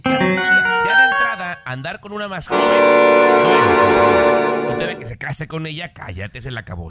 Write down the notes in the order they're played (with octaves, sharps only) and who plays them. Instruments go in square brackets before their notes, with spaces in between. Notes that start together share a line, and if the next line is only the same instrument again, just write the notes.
[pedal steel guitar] C4
F#3
F#5
A#4
G5
C#5
[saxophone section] D2 A#2 E3 G3 D5 F#5